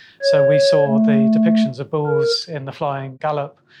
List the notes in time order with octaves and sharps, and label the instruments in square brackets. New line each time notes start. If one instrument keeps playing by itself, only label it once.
[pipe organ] C#5
A3
A#4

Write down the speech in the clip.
So we saw the depictions of bulls in the flying gallop